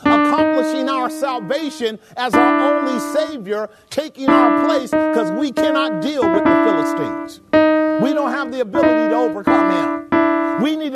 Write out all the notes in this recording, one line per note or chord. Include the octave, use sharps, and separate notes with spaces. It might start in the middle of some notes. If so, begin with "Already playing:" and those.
D4
D#4
D4 E4
D4 E4
D#4
D#4
E4
D#4
D4 E4
D#4
E4
D#4
D4 E4
D4 E4